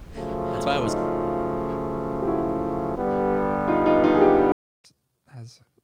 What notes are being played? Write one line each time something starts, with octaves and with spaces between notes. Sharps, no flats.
F#2 C#3 F3 A3
D#4 F4
G4
E4 F#4
G2 D3 G3 B3
D#4 F4
D#4 F4
D#4 F4
G#4
F4 G4